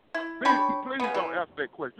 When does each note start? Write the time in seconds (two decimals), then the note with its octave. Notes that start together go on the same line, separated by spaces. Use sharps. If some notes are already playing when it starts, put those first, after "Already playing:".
0.14 E4
0.45 D4 C#5 G5 B5
1.00 C#3 B3
1.14 E3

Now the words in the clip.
BT, please don't answer that question.